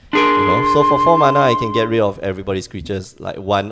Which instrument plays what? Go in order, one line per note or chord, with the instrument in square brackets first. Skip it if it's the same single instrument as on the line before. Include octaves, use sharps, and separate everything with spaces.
[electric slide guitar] D4 G#4 A#4 [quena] C6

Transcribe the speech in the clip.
You know, so for four mana, I can get rid of everybody's creatures, like one